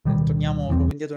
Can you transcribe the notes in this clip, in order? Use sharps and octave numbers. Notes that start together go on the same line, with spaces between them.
D1 B2 D#3 G3
E1 E2 C#3 C4